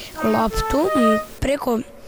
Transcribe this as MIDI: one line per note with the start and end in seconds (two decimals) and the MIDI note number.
0.15 0.40 63
0.51 0.73 69
0.84 1.20 75